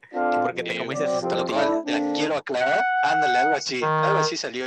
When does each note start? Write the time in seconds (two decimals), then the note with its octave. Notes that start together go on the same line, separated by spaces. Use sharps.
0.14 C4 D4 F4 A4 D5 F5
0.53 F2
0.93 F#3 C4 D5
1.21 C2 F2 F3 C4 G4
1.54 A3 D4 E4
1.86 D3 A#3 C4 D4
2.61 F#5
3.82 D#3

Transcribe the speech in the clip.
Que porque te Eh, comiste sus Lo cual quiero aclarar, ándale, algo así, algo así salió.